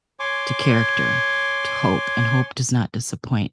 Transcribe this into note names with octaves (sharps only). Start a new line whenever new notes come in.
C#5 G#5 C6 D6